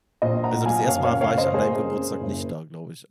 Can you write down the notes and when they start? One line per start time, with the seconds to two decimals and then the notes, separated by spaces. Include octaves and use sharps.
0.22 A#1 C5 D#5
0.44 A#2 F#5 A#5
0.66 F#3 F5 G#5
0.88 F#2 C#5 F5
1.05 C#5 F5
1.10 C#3
1.21 C#5 F5
1.33 C#3 C5 D#5
1.54 A#3 G#4 C5
1.77 C#4
1.98 C#4
2.21 F#1